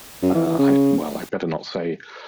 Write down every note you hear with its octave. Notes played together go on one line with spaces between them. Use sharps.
F#2
E3
E3
C#3